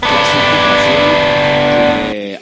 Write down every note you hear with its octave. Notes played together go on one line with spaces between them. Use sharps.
B3 D4